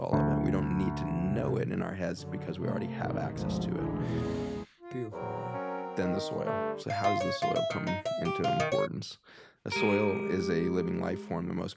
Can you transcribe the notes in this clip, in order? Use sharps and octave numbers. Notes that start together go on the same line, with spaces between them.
D2
F#2 D3 F#3
C3 A3 A#3
F#1 B1 G#2 C3 D#3 E3
G#1 D2 G#2 B2 F3
A1 D2 A2 D3 E3 G#3
A#1 E2 C#3 G#3
F4
E2 F#3 C4 A#4
C#4
D#3
G2 D3 G3 A3
F5
F4
C#5
F4
E5
D#3
D#4
E5
G4
F4
D#3
C#5
G#3 G4 A#4